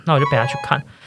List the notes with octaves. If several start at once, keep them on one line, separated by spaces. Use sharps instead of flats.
C#6
B5
C#5
G#5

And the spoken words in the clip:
那我就陪他去看。